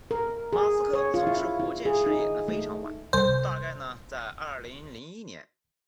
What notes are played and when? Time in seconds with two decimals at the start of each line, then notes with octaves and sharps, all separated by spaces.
0.11 A#4
0.53 G#4
0.93 C#5
1.14 F4
1.27 E4
1.60 E4
1.85 G#4
2.06 D#4
2.48 A3
3.13 C2 C5